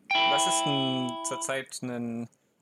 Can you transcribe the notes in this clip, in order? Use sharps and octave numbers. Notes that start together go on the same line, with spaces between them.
E4 G5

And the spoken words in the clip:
was ist denn zurzeit ein